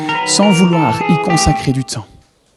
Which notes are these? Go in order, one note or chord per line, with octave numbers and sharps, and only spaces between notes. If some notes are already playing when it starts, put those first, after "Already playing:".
Already playing: D#3
A#4
F#3 B4
E3 A#4
E3 A4
E3 G#4
A3 G4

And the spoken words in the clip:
sans vouloir y consacrer du temps?